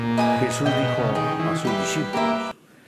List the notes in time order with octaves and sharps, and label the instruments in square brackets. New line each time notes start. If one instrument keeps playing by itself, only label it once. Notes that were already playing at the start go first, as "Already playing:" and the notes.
Already playing: [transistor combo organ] A#2
[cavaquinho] B4 D#5 G#5 D#6
[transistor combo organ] B2 [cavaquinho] G#4 D#5 G5
[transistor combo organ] B2
C#3
[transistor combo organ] D#3 [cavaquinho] G#4 D#5 G5
[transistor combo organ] E3
[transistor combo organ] G3 [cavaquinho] G4 B4 E5
[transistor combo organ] A#3 [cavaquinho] G4 B4 E5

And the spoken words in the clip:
Jesús dijo a sus discípulos,